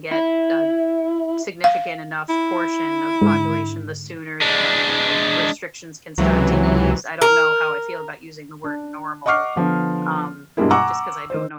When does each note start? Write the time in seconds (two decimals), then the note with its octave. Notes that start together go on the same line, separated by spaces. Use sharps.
0.11 E4
1.64 F5
2.30 E4
3.21 G#2 D3
4.41 G#3 D4
6.18 C#2 C3 E3 F#3
7.22 A#4
8.64 D4
9.26 D#5 F#5 C#6 D6 F6 C7
9.56 D3 F3 B3
10.57 G2 B2 G3 G#3 A#3 E4
10.71 F#5 G#5 A#5 C#6 D6 E6
11.30 D#3 C5